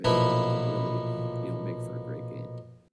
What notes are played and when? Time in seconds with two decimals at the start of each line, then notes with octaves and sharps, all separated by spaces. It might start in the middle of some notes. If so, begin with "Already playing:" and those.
0.04 B1 A#2 F3 E4 B4